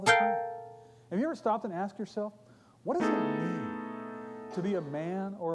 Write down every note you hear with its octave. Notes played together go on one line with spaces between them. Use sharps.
A4 A#4 F5 G5
A3 B3 D#4 E4 G#4 A4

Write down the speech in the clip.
the time. Have you ever stopped and asked yourself, what does it mean to be a man or